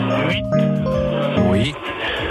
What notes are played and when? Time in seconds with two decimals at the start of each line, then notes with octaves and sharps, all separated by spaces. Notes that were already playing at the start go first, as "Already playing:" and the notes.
Already playing: A#2 G3 C4
0.10 D#5
0.52 D3 G3 A#3 D#5
0.86 C5
0.94 D5
1.37 A#2 G3 A#3 D#5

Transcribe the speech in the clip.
8, oui.